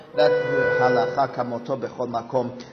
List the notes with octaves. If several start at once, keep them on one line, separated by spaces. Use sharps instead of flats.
D2 D3 B4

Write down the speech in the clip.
That's the halacha kamoto bechol makom.